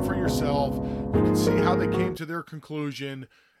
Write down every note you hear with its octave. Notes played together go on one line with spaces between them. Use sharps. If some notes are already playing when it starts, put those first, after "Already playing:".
Already playing: G#1 F#2 C#3 F#3 B3 F#4
C#2 B2 G#3 B3
G#2 F3 A#3 G#4
A#4
G#4
F#4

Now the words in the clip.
for yourself, you can see how they came to their conclusion.